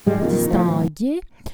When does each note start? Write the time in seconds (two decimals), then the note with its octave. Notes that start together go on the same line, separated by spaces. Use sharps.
0.06 G#2 G3 G#3
0.22 F2 A#2 D#3
0.51 F#1 A2 F3
0.65 D1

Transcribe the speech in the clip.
distingués.